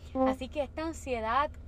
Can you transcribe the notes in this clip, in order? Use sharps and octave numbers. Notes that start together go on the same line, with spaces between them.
C4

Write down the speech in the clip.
Así que esta ansiedad